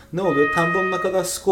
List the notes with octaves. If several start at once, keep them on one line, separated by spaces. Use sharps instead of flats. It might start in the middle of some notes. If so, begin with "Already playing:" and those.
D#5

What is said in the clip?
ne oluyor? Tendon ne kadar sıkı